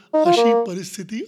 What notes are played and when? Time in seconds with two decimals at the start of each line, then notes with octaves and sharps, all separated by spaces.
0.14 D#4
0.25 F4
0.37 A#3